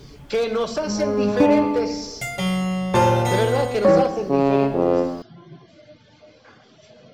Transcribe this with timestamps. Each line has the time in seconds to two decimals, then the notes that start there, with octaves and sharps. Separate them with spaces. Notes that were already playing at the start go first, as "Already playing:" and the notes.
0.85 G#2 G#3
1.40 D4
2.22 F5
2.38 F#3
2.94 D#2 A#2 F4 C5 A5
3.25 B3
3.85 E3 G3 C#5
4.30 C#3
4.74 F2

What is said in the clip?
que nos hacen diferentes. De verdad que nos hacen diferentes.